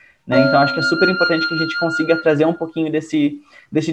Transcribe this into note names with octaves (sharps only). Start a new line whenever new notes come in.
C4 C#5 E5 F6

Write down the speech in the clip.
Né? Então, acho que é super importante que a gente consiga trazer um pouquinho desse, desse